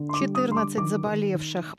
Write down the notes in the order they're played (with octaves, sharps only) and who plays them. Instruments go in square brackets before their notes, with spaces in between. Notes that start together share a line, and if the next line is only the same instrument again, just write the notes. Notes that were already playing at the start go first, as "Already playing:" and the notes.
Already playing: [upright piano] D3
C6
D6
G3
D#6
D3 C6
D6
D#3 D6
D#3
D#3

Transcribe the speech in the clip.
14 заболевших.